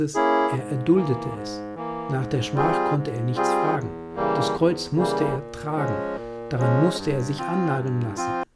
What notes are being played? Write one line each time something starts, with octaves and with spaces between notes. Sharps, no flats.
A#3 C#4 E4 G#4
G#2
E3 A#3
G#2
E3 A#3
G#2
G3 C4 F4 G#4
G#2
G3 C4 F4 G#4
E2
C#3 E3 G3 A#3
E2
C#3 E3 G3 A#3
A#2
F3 G#3 C#4
A#2
F3 G#3 C#4
G2
F3 C4 F4
G2
F3 C4 F4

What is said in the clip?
es, er erduldete es. Nach der Schmach konnte er nichts fragen. Das Kreuz musste er tragen, daran musste er sich annageln lassen.